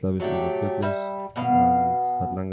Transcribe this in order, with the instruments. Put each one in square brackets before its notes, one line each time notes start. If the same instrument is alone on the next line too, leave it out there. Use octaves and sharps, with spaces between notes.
[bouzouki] F#3 A3 G4
G3 E5
B2 B3 F5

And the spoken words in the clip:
glaube ich, überglücklich und hat lange